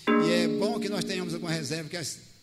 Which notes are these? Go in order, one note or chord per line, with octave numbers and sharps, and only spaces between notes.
A3 A#3 D4 G#4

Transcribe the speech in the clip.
E é bom que nós tenhamos alguma reserva, porque as